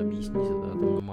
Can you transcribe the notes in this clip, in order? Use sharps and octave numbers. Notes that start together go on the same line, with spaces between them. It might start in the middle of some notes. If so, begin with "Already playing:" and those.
Already playing: G#3
G3
F3
G3